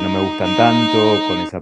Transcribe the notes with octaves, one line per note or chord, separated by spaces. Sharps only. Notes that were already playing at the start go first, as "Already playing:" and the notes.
Already playing: D#4
D#4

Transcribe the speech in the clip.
no me gustan tanto, con esa